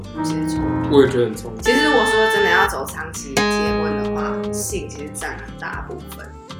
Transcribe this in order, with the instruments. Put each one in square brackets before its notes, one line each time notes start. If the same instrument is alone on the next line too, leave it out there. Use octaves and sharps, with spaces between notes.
[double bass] E3 [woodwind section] D#4
[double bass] B1 F2
[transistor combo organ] A4
[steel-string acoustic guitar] G#3